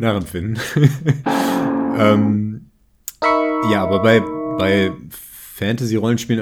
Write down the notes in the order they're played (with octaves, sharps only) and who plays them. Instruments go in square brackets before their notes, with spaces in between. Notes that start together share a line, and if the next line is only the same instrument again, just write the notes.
[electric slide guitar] A#2 C#4 E4 A4 C5 G5
[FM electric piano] D#4 A#4 E5 B5 C#6